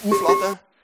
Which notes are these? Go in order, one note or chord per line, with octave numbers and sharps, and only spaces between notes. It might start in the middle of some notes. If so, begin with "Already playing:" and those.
G4
G4